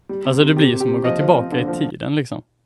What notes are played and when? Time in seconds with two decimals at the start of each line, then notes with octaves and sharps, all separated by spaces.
0.09 G3
0.25 C3
0.40 C3
0.56 C3 G4
0.73 C3
0.80 G4
0.89 C3
1.04 F3 D#5
1.20 F3
1.36 C4
1.52 D3
1.68 F3